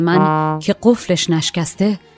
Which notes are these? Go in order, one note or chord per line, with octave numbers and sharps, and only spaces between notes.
D#3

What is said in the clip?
من که قفلش نشکسته